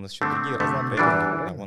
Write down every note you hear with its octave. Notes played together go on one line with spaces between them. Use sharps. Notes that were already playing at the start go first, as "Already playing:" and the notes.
D3 A3 C4
D3 A3 C4
E2 E3 G3 D4